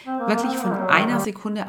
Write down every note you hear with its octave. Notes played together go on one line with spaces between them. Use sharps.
C4
A#3
A#3
C4
C4
A#3
G3
F#3
D#3
G3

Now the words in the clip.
wirklich von einer Sekunde